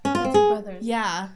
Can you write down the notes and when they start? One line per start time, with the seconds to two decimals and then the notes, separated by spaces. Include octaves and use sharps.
0.05 C#4
0.15 F4
0.24 C4
0.34 G#4